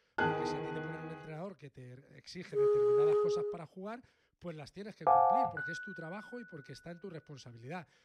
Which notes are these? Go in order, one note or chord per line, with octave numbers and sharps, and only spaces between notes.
E2 D#3 G#4 A5 F#6
G#4
C5 F5 F#5 G#5 A5 D6
F#6